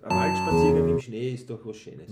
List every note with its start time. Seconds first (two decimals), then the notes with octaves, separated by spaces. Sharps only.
0.10 F#2 A5
0.51 E2 G#4